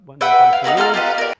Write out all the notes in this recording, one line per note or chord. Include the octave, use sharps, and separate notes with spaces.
B4 E5 F#5 G5
F5
D#4 G#4 A#4 F#5
F4 A4 A#5 F6
F4 G4 B4 D#5
A#4 D5